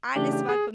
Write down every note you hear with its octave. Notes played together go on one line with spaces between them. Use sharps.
C#3 E3 A3 D4 G4
G4
G#4